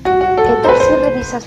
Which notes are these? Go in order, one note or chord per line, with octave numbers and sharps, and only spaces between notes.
F#4
F#4
A4
C5
B4
C5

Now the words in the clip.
¿Qué tal si revisas